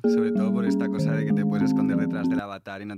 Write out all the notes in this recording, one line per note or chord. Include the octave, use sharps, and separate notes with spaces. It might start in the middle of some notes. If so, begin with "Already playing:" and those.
A#3 G#4
G3
C#4
D#3
G#3
C4
F3
C4